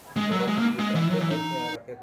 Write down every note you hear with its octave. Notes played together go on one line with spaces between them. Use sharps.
G#3
F#3
G#3
A#3
G#3
E3
F#3
E3
D#4